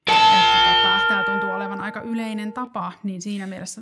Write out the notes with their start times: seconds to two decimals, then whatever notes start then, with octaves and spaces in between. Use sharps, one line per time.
0.08 A#4 A5